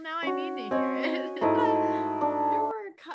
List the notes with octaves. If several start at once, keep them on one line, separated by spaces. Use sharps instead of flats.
C#4 F#4
C4 C#5 D#5 G#5
G#2 A3 E4 C5 D#5
D4